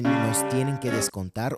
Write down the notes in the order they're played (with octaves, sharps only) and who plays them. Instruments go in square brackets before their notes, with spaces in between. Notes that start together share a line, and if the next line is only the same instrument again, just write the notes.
[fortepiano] C#3 [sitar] G3 A3 D4
[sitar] G3 C4 C#4